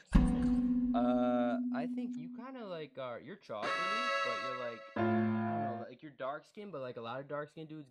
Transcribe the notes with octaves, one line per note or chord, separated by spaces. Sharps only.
B3 C4
C#5 E5
A2 F4